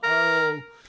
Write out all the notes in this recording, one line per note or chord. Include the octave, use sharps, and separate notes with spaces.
A#4